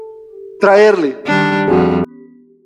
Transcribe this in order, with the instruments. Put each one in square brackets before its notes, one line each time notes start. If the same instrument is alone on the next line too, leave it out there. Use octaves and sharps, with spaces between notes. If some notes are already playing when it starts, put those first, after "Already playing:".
[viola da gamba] D#3 G3 D4
[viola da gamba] F2 G3 [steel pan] F#4 G#4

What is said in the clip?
traerle.